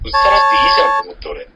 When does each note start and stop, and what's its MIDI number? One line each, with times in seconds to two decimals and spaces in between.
0.14 1.00 73
0.14 1.00 81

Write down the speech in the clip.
さなくていいじゃんと思って、俺。